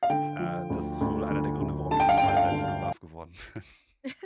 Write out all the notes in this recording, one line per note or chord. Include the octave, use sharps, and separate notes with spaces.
F5
D3 G5
F3
D2
D2
D3
D2
D3 A5
G5
F5
G5
G2
G5
F5
D3